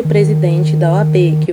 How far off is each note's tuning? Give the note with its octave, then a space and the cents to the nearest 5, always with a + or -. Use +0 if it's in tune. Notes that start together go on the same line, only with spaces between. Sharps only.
D#3 -20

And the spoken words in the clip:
o presidente da OAB, que